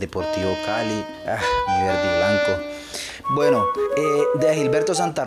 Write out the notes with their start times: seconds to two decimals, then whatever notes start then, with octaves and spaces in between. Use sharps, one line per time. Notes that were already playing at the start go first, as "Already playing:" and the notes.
0.19 D#4
1.42 B4
1.68 G5
1.88 D4
3.24 C#6
3.41 B4
3.55 C#6
3.76 G#4
3.90 C#5
4.03 D#6
4.17 B4
4.38 D#5
4.56 A4
4.95 G5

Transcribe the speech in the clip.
Deportivo Cali? Ah, mi verde y blanco. Bueno, eh, de Gilberto Santa